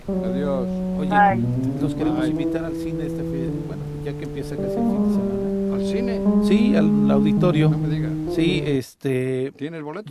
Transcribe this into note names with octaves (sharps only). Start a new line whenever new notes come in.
G3
F#3
A#2
B2
C3
C#3
D3
D#3
D#3
E3
D3
G3
A#3
G3
G#3
G3
G#3
D#3
D3
D#3
F3
E3
D#3
D3